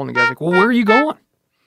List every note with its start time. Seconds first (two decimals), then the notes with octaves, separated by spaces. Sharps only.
0.17 A#4
0.53 A#4
0.88 A4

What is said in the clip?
And the guy's like, "Well, where are you going?"